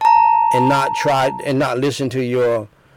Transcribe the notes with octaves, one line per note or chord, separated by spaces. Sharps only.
A5 A#5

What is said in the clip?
and not try and not listen to your